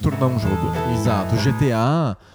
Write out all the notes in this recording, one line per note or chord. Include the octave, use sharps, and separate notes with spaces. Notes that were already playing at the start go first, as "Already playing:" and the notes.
Already playing: G#2
E3 A3 D#4 F#4
E2 G#3 D#4 A4
E3 B3 E4 A4
G#2
F#2 E3 A3 D#4
G#2 B2 G#3 D#4
A2